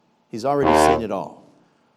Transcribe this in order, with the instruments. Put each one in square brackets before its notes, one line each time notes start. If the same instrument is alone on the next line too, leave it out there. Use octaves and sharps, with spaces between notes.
[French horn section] D#2